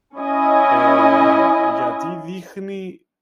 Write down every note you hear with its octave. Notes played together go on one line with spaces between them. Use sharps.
C#4 E4 D#5 G#5